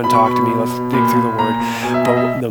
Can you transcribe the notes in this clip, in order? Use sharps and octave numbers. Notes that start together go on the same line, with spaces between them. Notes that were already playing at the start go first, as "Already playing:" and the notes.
B2 B5
C#6
B2 B5
B2
B2
A#2 B5
A#2
A#2 A#5
A#2
B2 G#5
E5
B2 D#5
E5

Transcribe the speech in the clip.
and talk to me. Let's dig through the Word. But the